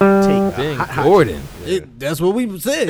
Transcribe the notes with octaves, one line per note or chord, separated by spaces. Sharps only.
G3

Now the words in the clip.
take. a Ben hot, hot Gordon. Yeah. It, that's what we said.